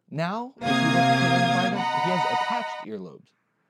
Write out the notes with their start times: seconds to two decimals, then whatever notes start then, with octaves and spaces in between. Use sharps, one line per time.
0.63 C3 A#3 F5 D#6 G#6
1.76 D#5 F#5 A#5 B5